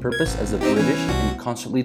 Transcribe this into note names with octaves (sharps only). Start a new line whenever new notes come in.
G#6
A1
C4 D#4 G4
E3 C#4
C2 F#4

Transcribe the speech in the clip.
purpose as the British and constantly